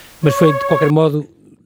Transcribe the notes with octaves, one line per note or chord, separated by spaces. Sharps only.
C#5